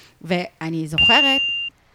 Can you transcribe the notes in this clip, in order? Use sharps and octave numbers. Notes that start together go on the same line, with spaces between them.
F7